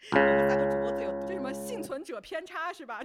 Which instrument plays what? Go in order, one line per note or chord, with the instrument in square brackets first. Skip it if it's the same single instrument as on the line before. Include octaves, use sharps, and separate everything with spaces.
[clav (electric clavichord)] C#2 C#3